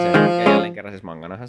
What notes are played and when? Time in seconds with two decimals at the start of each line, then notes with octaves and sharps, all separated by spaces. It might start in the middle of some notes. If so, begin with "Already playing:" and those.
Already playing: F3
0.14 D#3 G#3
0.46 G#3 C#4